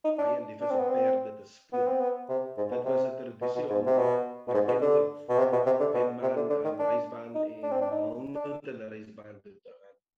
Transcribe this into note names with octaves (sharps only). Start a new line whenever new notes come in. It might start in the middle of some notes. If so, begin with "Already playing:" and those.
D#4
D4
D4
C4
B3
C4
B3
C4
B3
C3
G#2
B2
C3
B2
B2
G#2
C3
B2
B2
G#2
B2
D3
B2
C3
B2
C3
D3
B2
C3
D3
D3
D#3
D4
D#4
D4
C4
D4
D#4
D4